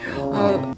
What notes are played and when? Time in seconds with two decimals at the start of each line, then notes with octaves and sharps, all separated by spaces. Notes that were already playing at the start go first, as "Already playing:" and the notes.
Already playing: A#2
0.15 C#3
0.49 C3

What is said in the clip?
að